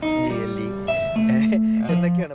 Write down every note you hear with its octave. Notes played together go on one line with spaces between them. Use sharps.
D#4
G3
E5
A3
F3